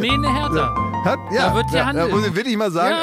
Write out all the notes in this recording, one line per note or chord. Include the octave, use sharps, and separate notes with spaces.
C2 A#2 A3 D6
C6
D6
D6
G2 F3 A3 C4 C6
A#5
A5
D2 C3 G3 D4 A5
A2 E3 A3 C6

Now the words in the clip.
Mene Hertha. Ja, hat, ja, Da wird ja, gehandelt. Da muss ich wirklich mal sagen, Ja.